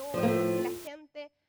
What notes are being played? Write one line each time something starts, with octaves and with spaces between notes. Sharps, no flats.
A2 F3 A3 A#3